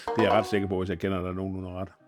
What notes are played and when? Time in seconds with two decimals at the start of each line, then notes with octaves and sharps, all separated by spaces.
0.08 A#3
0.19 B3
0.30 F#4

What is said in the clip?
Det er jeg ret sikker på, hvis jeg kender dig nogenlunde ret.